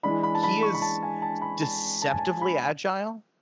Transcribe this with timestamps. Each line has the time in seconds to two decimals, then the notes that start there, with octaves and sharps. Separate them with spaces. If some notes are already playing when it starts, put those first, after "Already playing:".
0.03 E3 G#3 D4 B5
0.23 B5
0.35 A5
0.43 B5
0.63 C#6
0.74 B5
0.82 A5
1.03 G#5
1.22 A5
1.42 B5
1.62 A5
2.02 A5
2.10 G#5
2.19 A5
2.41 B5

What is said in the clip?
he is deceptively agile.